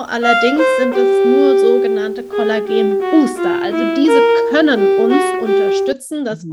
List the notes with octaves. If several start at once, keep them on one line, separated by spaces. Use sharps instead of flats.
F5
C5
G4
G#4
G4
F#4
F4
E4
A#4
G4
F#4
G4